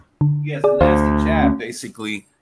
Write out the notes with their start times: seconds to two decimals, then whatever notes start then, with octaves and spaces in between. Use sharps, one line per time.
0.21 D3
0.64 G#4 D5
0.81 D2 C5 F5
1.43 C#4